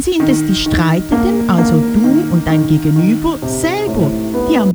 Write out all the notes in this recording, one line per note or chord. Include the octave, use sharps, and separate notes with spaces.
D#3
D#3
A#3
A#3
D#3
D#3
D#3
C3
A2
B3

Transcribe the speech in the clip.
sind es die Streitenden, also du und dein Gegenüber selber, die am